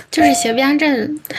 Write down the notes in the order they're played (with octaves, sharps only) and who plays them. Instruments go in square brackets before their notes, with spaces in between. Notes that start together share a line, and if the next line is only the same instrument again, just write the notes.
[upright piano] F5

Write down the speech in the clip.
就是邪不压正